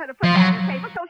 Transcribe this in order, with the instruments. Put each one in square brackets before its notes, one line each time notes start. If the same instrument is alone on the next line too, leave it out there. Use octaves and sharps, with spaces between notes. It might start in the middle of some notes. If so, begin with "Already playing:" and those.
[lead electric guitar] F3
F#3